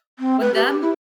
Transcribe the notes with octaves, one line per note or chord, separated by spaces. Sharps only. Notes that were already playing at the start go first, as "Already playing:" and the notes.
C4
B4
G4
G4
E4